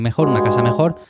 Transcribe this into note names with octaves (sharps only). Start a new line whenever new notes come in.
G2 G3 G#3 F#4